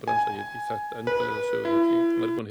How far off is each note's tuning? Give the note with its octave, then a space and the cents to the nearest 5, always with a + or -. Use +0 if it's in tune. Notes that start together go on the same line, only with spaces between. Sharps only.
G#5 +5
B4 -25
E4 +30